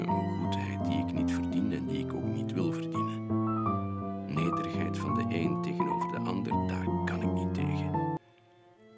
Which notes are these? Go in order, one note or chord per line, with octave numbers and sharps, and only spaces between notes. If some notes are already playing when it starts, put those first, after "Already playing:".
Already playing: F3
G2 A#5
G2
F2
F2
F2
C3
A2
E3
A2 C#6
A2
E6
D#6
G2 D6
G2
E3 D6
D#6
D6
G2
C6
A#2 C#6
F3
F3 B5
A#5
B5
A#2
F#2 A#5
F3
F#2
D3
E3 A5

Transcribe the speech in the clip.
Een goedheid die ik niet verdien en die ik ook niet wil verdienen. Nederigheid van de een tegenover de ander, daar kan ik niet tegen.